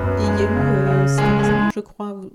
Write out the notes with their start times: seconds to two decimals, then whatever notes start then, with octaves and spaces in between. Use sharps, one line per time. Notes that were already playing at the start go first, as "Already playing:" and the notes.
Already playing: F#2 B3 B4
0.24 G#3
0.56 C#3
0.87 C#3
1.18 G#3 G#4
1.39 G#3 G#4
1.49 G#3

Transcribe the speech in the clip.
Et il y a eu, euh, c'était récemment, je crois,